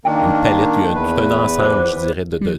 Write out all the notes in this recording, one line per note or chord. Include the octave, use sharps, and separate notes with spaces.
D#3 A#3 D4 G5
E2 B4
C5 D6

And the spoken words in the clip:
une palette, il y a tout un ensemble, je dirais, de, de- Mm.